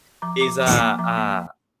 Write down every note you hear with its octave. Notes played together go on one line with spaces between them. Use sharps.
F3 A#5 D6
F3 A#5 D6
F3 A#5 D6
A#3 A#5 D6
F3 A#5 D6
A#3